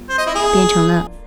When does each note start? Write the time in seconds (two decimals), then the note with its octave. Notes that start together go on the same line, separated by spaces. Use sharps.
0.09 C5
0.18 D#5
0.27 E4
0.35 G#4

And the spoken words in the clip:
变成了